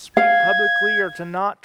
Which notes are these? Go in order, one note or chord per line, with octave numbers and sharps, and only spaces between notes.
F5 G#6